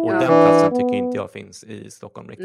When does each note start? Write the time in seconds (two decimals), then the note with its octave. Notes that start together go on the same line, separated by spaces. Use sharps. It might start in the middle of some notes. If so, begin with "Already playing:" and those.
Already playing: E4
0.28 E3 D4
0.71 B3